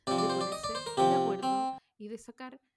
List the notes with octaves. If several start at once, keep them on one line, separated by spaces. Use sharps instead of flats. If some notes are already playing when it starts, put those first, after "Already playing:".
C3 F3 D5
D5
C5
D5
D#5
D5
C5
A#4
C3 F3 G4
C4